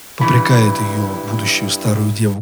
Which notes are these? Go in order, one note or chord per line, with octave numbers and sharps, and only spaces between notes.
G2 C#3 E3 E4 B5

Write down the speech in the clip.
попрекает ее, будущую старую деву,